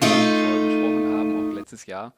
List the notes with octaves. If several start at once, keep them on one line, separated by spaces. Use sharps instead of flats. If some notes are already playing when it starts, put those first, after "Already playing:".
A3 D#4 F4